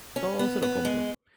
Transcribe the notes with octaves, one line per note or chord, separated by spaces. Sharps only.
C#4
B3
B3
G#3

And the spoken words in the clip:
Todo se lo compro.